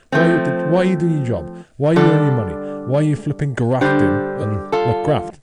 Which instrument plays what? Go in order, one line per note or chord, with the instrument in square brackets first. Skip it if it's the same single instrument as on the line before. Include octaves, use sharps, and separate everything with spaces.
[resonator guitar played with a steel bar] F3 A3 C4
D3 G3 D4 A4 D5
D3 G3 D4 G4 C5
F4 A4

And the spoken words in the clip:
Why are you why are you doing your job? Why are you earning your money? Why are you flipping grafting? Uh, Mm. Look, graft.